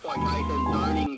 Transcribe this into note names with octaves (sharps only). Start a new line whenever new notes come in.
G#5
D#2 D#3 G#3 B3 B5
C6
D#2 D#3 G#3 B3 G#5
G5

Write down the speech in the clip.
by case and zoning